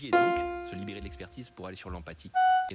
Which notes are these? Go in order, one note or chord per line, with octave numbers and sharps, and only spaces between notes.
F4
F#5